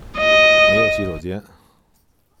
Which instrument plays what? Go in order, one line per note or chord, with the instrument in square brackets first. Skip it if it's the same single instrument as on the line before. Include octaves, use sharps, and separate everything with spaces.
[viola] D#5